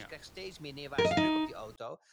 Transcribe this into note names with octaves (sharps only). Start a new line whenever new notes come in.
A#4
D#5
F5
D#4